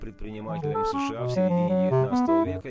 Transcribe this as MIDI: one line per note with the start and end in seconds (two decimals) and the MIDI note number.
0.48 0.59 52
0.62 0.71 50
0.74 0.92 69
0.94 1.09 61
1.17 1.34 47
1.36 1.49 54
1.49 1.69 53
1.69 1.88 54
1.91 2.04 48
2.11 2.27 59
2.28 2.43 64
2.45 2.57 42